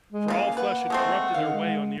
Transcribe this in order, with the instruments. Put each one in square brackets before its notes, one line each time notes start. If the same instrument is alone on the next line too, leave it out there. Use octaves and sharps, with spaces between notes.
[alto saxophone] G#3
[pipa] C#3 F4 F5 [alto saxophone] A#3 [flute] G#5
[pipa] B4 [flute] F#5
[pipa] G#3 A3 C4
[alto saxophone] D#3 [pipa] F5
[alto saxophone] G#3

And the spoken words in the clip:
For all flesh had corrupted their way on the